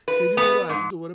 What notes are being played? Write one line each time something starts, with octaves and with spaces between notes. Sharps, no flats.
B4
B3
G#2